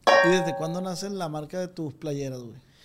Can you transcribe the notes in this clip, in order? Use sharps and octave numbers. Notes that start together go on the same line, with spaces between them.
C#5 G5 A#5